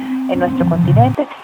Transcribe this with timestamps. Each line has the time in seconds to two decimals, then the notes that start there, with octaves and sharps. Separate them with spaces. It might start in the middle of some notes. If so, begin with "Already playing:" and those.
Already playing: C4
0.35 C#4
0.47 C4
0.61 F3
0.73 F3
0.84 C#3
0.93 A#2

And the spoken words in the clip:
en nuestro continente